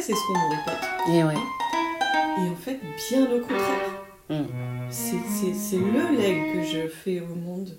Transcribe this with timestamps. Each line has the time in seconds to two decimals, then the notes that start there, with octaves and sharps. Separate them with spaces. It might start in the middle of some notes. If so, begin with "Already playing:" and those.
0.12 C6
0.35 A5
0.51 G#5
0.67 E5
0.82 F#4
0.99 A#5
1.36 C6
1.60 A#5
1.73 E4
2.01 G5
2.14 D#4
2.80 A4
3.48 G3 F#4
4.46 B2
4.96 A#3
5.26 G#3
5.76 A#2
6.26 D#4